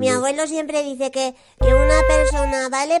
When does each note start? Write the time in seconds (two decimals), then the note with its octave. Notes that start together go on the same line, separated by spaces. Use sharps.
1.61 G#1 C5
2.32 A5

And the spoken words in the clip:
Mi abuelo siempre dice que, que una persona vale